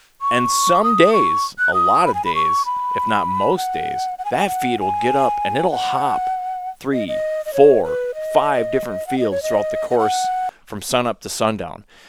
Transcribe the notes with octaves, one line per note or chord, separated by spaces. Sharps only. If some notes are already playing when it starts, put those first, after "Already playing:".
C#6
D#6
C#6
F#6
D#6
B5
G#5
B5
C#6
B5
F#5
F#5
G#5
F#5
G#5
F#5
G#5
F#5
D#5
D#5
D#5
C#5
B4
D#5
F#5
D#5
C#5
D#5
D#5
F#5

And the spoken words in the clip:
And some days, a lot of days, if not most days, that feed will get up and it'll hop three, four, five different fields throughout the course from sunup to sundown.